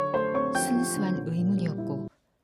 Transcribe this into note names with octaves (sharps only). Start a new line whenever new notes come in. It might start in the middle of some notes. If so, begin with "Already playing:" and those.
Already playing: D3 D4 C#5 C#6
A3 C5 C6
C4 C#5 C#6
F3 G5 G6
F3
D3
A#2
A#2
G3
E4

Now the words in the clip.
순수한 의문이었고